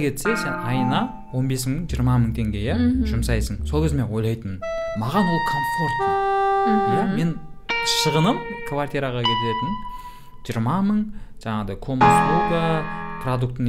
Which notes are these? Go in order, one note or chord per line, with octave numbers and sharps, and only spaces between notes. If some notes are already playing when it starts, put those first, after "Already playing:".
F3 D#4 F4 D#5 E5
G#3 G5 A5
C2
F2
C#2
A#1
D2
E5
A#5
G4
A#4
B5
E2 G#3 G#4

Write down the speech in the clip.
кетсе сен айына 15 мың жиырма мың теңге иә жұмсайсың. Сол кезде мен ойлайтынмын маған ол комфортно. Иә мен шығыным квартираға кететін жиырма мың жаңағыдай комуслуга продуктын